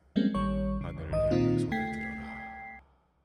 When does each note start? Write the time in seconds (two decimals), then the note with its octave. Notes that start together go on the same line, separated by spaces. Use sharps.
0.16 F3 G3 G#3 A#3 C4 C#4
0.34 A1 D#3 G3 C#5 C#6
0.81 C#3
1.10 B1 G#2 D#3 D#5 D#6
1.31 A#2 D#3 A#3 C4 D#4 F4
1.72 A3 G5 G#6 B6 C7